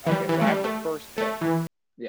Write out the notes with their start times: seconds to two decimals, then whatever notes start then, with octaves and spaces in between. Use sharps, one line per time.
0.07 E3
0.11 G3
0.29 E3
0.41 A3
0.47 G3
0.64 A3
1.18 A3
1.41 E3